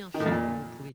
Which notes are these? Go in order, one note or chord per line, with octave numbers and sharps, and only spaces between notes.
D#3
A2
F2
A#2